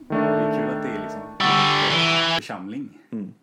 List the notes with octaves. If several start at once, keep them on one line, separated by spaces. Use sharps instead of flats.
D#3 A3 D4
D3 G3 F#5 C#6 E6
E3